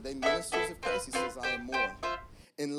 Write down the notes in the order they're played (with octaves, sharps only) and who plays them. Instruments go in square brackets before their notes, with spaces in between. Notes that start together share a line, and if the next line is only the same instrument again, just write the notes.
[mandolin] B3 E4 A4 E5
B3 E4 A4 E5
C4 F4 B4
C4 F4 B4
G4 C5 G5
G4 C5 G5
F4 C5 E5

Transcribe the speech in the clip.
they ministers of Christ? He says, I am more. In